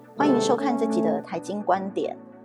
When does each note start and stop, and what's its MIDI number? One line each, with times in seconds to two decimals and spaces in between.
0.18 0.53 39
0.18 0.53 48
0.18 0.53 56
0.18 0.53 57
0.18 0.53 59
0.18 0.53 69
0.59 1.18 57
0.59 1.18 61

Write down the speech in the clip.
欢迎收看这集的台经观点。